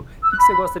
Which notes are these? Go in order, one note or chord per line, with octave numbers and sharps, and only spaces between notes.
E6
F#6
B5